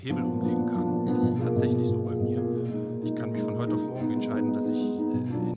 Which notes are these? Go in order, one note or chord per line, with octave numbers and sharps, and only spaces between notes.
F3 B3 D4 F4
A#2
F3 B3 D4 F4
A#2
F3 B3 D4 F4
A#2
F3 B3 D4 F4
B2
A#3 F4 G#4
B2
A#3 F4 G#4
B2
A#3 F4 G#4
B2
A#3 F4 G#4
A#2
G#3 D#4
A#2
G#3 D#4
A#2
G#3 D#4
A#2
G#3 D#4
G#3
B3 D#4
G#3
B3 D#4
G#3
B3 D#4
G#3
B3 D#4
B2
F#3 B3 D4 F4